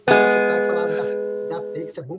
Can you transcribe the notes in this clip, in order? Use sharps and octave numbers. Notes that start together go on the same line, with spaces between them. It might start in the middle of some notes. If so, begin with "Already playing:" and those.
G#3 B3